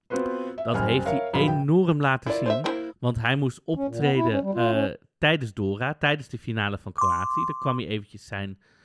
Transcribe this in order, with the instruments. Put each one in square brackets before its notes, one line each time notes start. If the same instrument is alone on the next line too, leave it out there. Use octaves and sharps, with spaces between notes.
[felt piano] B3 C4 F4 F#4 B4 C5
E5
F#1 G3 C5 G#5 F6
A#4 C#5 E5 F5
F1 A#1 F#2 F#3 F5 B5
G5
[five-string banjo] E4 F4 A#4 D5
C5 D5 E5
A#3 B3 E4 A#4 C5
[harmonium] C#4
A#2
B3
E4
C#4
G3
F4
C#4
[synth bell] C6 D6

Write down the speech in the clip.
dat heeft hij enorm laten zien. Want hij moest optreden uh, tijdens Dora, tijdens de finale van Kroatië. Daar kwam hij eventjes zijn